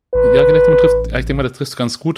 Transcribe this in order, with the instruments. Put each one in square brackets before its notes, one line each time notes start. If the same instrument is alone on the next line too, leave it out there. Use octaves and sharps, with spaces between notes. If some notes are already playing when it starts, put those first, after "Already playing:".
[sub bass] A1 [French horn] B4